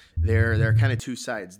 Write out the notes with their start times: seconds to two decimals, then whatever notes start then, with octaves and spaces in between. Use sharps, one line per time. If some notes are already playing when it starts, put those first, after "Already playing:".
0.17 E2
0.26 G2
0.41 A2
0.46 G2
0.58 C3
0.65 A2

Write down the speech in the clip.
there there are kind of two sides.